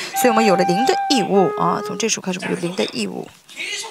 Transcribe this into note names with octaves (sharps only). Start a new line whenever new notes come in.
G5
G#4